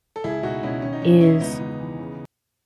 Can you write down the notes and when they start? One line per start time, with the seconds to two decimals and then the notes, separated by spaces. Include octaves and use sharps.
0.16 A4
0.24 C#2 E4 G#4
0.43 B2 D#4 F#4
0.63 B2 C#4 E4
0.82 D#3 C#4
0.93 D#4
1.02 E2 C#4
1.21 D#3 C#4 E4
1.41 C#2 B3 D#4
1.60 C#2
1.80 E3
1.99 C#3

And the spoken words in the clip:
is